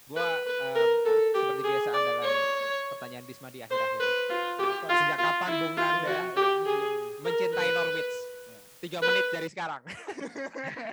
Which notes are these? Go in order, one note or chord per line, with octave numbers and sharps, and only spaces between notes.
B4
B4
A#4
A4
G4
G#4
D5
C#5
C5
B4
F4
G4
F4
F4
E4
F4
F#4
G4
G#4
A#4
B4
B4